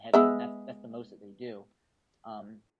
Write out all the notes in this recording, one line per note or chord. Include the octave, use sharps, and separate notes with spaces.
G#3 B3 E5